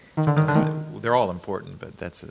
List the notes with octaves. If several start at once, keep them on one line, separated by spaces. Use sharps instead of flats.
D#3
D3
D#3
D3
D#3